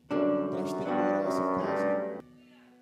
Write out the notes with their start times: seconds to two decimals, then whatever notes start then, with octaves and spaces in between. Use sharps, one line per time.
0.11 F#2 D3 G3 D4
0.48 F#2
0.85 G2 F#3 B3 D4 F#4
1.23 F#2
1.60 G2 F#3 A3 C#4